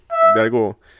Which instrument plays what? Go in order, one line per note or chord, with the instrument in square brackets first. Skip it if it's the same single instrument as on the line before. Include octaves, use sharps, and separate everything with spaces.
[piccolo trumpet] E5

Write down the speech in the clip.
de algo